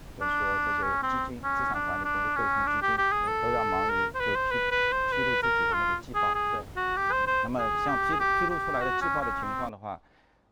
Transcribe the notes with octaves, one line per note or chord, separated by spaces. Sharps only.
D4
C#4
C4
C#4
D4
D4
C#4
D4
G4
G4
G#4
A4
A#4
C5
B4
C5
B4
B4
C5
B4
A#4
F4
G#4
G#4
F#4
G4
C5
C5
G#4
G4
G#4
G4
G4
F#4
C#4
C#4
C4